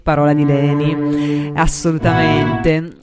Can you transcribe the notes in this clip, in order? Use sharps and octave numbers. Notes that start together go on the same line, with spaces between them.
D3
A1 B2 A#3 E4 F#4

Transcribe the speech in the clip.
Parola di Leni. Assolutamente.